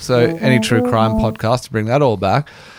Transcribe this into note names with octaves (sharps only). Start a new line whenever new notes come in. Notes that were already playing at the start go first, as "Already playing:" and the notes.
E3
A3
B3
A3